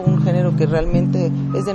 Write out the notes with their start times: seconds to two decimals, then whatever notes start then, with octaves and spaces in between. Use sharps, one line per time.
0.06 C3 D#3 G#3
0.92 C#3 F#3 A#3 C#4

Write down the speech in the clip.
un género que realmente es de